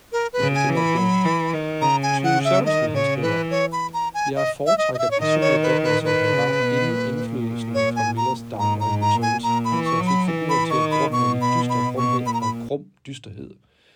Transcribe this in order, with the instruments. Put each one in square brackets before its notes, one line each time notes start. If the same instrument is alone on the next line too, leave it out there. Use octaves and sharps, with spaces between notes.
[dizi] A#4
B4
[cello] C#3
[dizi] G#5
[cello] E3
[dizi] B5
[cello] F#3
E3
D#3
[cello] C#3 [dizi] A#5
[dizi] G#5
F#5
E5
[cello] D#3 [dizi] D#5
[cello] C#3 [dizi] C#5
[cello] E3 [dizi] B4
[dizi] C#5
B5
A#5
G#5
D#5
E5
D#5
D#5
E5
C#5
[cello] D#3 [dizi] D#5
[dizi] C#5
B4
B4
[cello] D#3 [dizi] B4
[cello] C#3
B2
A#2
[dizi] C#5
G#5
A#5
[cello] G#2 [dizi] A#5
[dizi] A#5
[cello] G#2
[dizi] A#5
[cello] A#2
[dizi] G#5
[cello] A#2 [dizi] A#5
[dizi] B5
[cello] E3
[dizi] C#6
[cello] F#3
[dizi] B5
[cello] E3
[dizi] B5
[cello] D#3 [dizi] C#6
[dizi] B5
[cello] B2 [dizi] C#6
[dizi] B5
B5
[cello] B2 [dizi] C#6
[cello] A#2 [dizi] B5
[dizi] A#5
B5